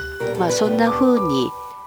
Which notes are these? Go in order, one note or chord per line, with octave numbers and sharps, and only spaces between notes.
A#2 G3 B3 D4 A#4
A4
B4
A#2 G3 B3 D4